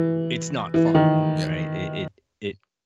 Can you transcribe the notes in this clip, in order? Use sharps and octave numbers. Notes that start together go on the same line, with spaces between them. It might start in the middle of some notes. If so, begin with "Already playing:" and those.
Already playing: E3
E3
D#3